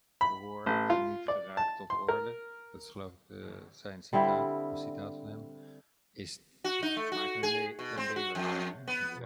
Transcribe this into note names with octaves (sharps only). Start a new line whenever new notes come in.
B5
A1
F4
D5
A5
C6
A#4
D3 G3 C4 E4
F#4
D#4
A3
F#4
G#4
B2
C4
F#4
F2
B3